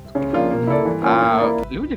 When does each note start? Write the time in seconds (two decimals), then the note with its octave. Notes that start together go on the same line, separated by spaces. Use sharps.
0.15 C#3
0.33 F3 A#3 D4 F4
0.50 A#3
0.67 E4 A4 D5
0.85 E3
1.03 A#3 C#4 F4
1.21 A#3
1.39 E4 A#4 D5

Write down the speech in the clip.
в таком духе. Uh-huh. А люди,